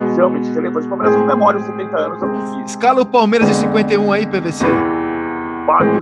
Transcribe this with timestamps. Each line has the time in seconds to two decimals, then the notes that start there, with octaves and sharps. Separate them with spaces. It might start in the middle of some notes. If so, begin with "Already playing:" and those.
Already playing: B2 G#3 B3
1.02 A2 G#3 C4 G#4
2.22 C3 G#3 C4 G#4
3.41 F2 D3 G#3 B3 F4
4.60 E2 C3 E3 B3
5.80 A2 E3 G#3 C4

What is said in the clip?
extremamente relevante. O Palmeiras comemora os 70 anos da conquista. Escala o Palmeiras de 51 aí, PVC. Fábio